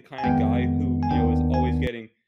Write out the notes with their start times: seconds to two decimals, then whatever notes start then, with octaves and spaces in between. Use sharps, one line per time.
0.18 G#5
0.24 F2 D#3 G#3 B3 G5
1.03 G#5
1.11 D#2 D#3 B3 D4 G5
1.54 G#5